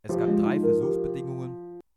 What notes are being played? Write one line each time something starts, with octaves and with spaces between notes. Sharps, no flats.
F3 G4
G#3
D#4
A#4
G4